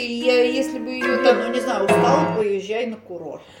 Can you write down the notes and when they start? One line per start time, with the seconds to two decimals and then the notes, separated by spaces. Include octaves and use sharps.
0.21 D#4
1.01 F4 C5 C#5 E5
1.89 G#2 E3 F3 G#3 E4 A#5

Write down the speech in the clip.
И я, если бы ее Блин, ну не знаю, устала, поезжай на курорт.